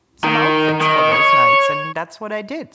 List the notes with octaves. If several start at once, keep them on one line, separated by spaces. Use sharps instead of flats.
D#3
D#3
C#5